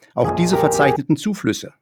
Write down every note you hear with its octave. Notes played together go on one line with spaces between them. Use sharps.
A#1 A#2 F3 G#4
G4 A#4
G4
G#4